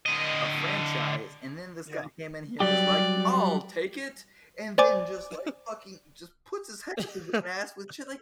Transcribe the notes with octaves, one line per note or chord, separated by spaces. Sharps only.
D3 D#5
F#3 G3 G4 D5
C5 D5 G#5 D6